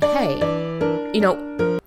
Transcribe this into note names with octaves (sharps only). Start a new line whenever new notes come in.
D4 D5
E3 D5
D4 A#4
D4
F3 A#4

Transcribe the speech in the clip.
"Hey, you know,